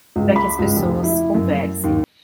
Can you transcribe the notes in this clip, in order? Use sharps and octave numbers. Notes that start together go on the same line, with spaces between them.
C#2
B5
C#2
F1
E4
F#2
D#2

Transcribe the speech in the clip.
para que as pessoas conversem.